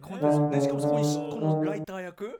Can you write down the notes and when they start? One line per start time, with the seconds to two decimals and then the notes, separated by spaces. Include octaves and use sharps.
0.21 D3
0.51 C#3
0.81 D3
1.40 D#3